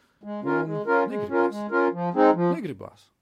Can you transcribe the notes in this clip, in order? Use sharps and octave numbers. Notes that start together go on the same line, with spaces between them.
G#3
C#4 F4 A#4
G#3
C#4 F4 A#4
G#3
C#4 F4 A#4
G#3
C#4 F4 A#4
F3
G#3 C4 D#4
F3